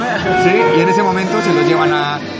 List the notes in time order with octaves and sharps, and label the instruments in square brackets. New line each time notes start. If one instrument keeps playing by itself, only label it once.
[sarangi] F#4
A#4
F4